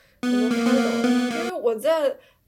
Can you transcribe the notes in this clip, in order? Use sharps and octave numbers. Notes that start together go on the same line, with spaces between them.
B3
A#3
B3
A#3
B3
A#3